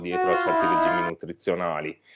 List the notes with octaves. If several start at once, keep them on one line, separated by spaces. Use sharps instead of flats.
F#4
F4
E4
D#4
E4
F4